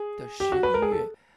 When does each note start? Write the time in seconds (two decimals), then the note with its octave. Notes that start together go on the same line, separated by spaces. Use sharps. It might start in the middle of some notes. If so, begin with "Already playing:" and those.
Already playing: G#4
0.40 G4
0.52 F#4
0.63 B4
0.74 A#4
0.82 G#4
0.92 A4